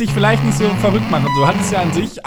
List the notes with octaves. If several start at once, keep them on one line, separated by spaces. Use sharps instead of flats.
C#2 C#3
F#3
A#2 A3
A3 C4
B5
F#2 G#3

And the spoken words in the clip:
dich vielleicht nicht so verrückt machen. Du hattest ja an sich,